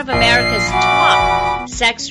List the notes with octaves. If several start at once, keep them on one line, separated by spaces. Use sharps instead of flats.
A#1 C7
F#4 G#5 B5 D6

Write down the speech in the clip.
of America's top sex